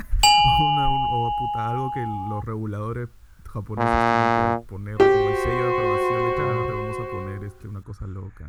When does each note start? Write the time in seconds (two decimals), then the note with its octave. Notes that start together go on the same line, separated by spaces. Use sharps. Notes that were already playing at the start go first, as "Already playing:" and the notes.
0.23 G#5 F7 F#7
3.78 A#2
5.00 F#4 G4 C5